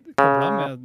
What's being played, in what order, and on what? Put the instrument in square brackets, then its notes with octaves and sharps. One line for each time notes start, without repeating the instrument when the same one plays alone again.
[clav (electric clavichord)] C#3